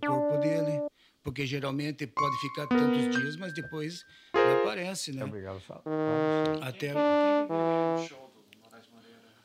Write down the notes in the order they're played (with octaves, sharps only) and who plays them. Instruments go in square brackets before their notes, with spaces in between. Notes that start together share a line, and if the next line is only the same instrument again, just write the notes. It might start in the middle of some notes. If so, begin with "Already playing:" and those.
[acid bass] D4
[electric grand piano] C6 C#6
B3 A#4
G6
F4 G#4 A#4 C5
[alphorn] D#3
D4
E3